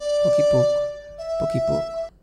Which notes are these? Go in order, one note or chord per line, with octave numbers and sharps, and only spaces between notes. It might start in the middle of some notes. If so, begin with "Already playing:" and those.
Already playing: D5
E5